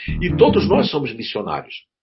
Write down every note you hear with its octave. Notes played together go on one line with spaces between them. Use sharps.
D#1 D#2
E2 D3 E3
F2 B2 G3 G#3
C3 G3 A#3